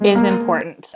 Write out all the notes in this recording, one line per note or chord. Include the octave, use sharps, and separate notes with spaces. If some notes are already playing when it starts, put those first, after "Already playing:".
Already playing: G#3
A#3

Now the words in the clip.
is important.